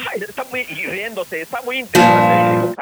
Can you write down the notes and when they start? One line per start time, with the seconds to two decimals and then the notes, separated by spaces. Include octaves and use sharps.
1.95 G2 A#2 F3